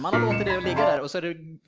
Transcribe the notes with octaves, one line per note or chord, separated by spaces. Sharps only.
A#2
C#2 C#7 E7
B5 G#6 B6
F2 C3
D5 E5 F5 A5 B5 C6